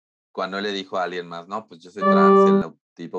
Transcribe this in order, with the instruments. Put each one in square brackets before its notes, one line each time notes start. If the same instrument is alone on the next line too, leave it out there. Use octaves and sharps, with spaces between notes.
[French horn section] G3 [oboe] D5